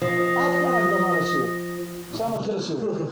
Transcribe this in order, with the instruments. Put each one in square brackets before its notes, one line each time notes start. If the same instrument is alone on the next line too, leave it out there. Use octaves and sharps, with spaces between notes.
[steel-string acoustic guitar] F3 [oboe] D#5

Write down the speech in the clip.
עד כאן ההקדמה לשיעור. עכשיו מתחיל השיעור.